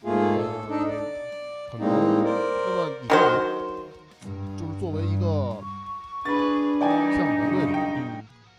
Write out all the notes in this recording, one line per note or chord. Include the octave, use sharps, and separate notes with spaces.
G#2 A3 A#3 F4 G#4
A4
D4 D#4 A4
D5
A2 G3 G#3 A#3 C4 D#4
A#4 C5 D5
D#3 F#3 C5
G2
G2
C#6
D4 G#4 B4 B5 A6
E3 G3 D#4 D5 G5 G#5
F#2 C#3 G3
G5